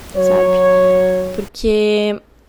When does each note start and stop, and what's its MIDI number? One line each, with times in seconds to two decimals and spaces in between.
0.16 1.44 54
0.16 1.44 73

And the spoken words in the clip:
sabe? Porque